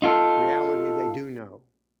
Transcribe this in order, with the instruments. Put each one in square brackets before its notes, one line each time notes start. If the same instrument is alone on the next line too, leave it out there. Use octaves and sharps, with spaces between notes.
[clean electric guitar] D#4 F4 A4